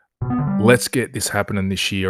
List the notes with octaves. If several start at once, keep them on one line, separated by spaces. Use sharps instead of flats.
B2
B3
D3
G3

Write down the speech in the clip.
Let's get this happening this year.